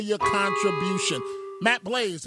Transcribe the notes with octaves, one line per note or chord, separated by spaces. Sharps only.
G4 G#4 B5 C#6 B6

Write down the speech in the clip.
your contribution. Matt Blaze,